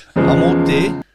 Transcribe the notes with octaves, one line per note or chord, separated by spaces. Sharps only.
E2 C#3 F3 G#3 B3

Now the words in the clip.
á móti